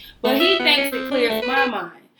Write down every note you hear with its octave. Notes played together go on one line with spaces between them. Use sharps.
A3
E5
B3
C#4
C4
D4
A3
B4
B4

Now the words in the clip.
but he thinks it clears my mind.